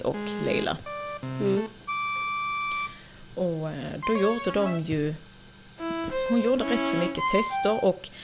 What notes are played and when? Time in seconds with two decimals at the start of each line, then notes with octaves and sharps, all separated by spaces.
0.14 G#3
0.86 D5
1.23 C3
1.57 A3
1.88 D6
4.03 C6
4.15 C#5
4.33 C#5
4.49 C#4
4.66 E5
5.79 E4
6.12 C5
6.58 C#4 E4
7.18 C6
7.50 G5